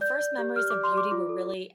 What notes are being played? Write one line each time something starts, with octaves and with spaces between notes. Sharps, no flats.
D5 G6
D5
G4
G4 F6
D6
D5
C6
D5
D6
F4 D6
A4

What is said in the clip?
first memories of beauty were really